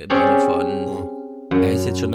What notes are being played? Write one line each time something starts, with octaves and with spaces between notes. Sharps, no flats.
C4 C#4 G4 G#4 C#5 D5
F#2